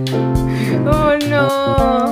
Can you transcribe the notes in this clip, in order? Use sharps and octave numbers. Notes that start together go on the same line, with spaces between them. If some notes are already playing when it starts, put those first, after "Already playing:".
A3 C4 F4 A4
A2 F#3 A3 C4 D#4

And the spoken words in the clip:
Oh no.